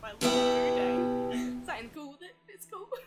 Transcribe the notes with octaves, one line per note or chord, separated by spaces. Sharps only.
B2 B3 E4 G4